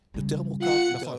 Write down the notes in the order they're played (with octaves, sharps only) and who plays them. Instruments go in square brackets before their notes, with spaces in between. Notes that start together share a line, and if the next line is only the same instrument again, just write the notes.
[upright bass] C#3 G3
[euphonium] F4 [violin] F#5 C#7